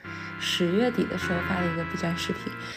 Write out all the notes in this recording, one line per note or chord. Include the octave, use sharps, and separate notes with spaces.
G2 E3 F4
G2 E3
F2 C#3 E3 F#4
F4
E4
F2 C#3 E3
A#2 F3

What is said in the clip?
十月底的时候发的一个 B 站视频，